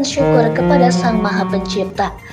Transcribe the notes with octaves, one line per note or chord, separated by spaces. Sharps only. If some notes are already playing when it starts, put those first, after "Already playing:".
D#3
F3
F#3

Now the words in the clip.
syukur kepada Sang Maha Pencipta,